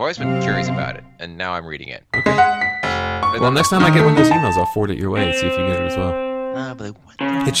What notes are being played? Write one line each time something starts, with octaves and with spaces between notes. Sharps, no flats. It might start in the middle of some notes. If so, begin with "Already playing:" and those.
F#2 C3 C4 F5
B6
G#3
F#5
B6
F1
C#6
C#6
D#3
A3
D#4
A5
C4
C#3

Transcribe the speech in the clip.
always been curious about it, and now I'm reading it. Okay. But well, next time I get a- one of those emails, I'll forward it your way and see if you get it as well. Ah, but what the? It's